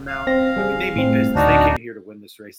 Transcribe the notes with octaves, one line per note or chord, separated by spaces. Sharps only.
F5
C4 A#6
G3 G#4
A2 C4
D2 D4 D#4 F#4